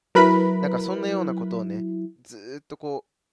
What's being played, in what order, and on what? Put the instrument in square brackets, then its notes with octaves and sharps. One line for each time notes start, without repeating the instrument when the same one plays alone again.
[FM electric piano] F#3 E4 [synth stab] A#4 B4 B5